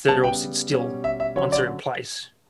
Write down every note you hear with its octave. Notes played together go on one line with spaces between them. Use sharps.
C#3 G3 B3 A5
G5
B2 G3 C#4
E5
E5
D3 F#3 C#4 C#5
D5